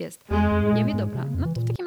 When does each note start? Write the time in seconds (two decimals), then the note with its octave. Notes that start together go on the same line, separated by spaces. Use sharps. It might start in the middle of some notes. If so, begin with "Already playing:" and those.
0.31 E2 G#3
0.41 F2
0.52 F2
0.62 G#2
0.72 A#2
0.94 G#2
1.15 C3
1.25 C#3
1.35 F2
1.45 E3
1.56 A#2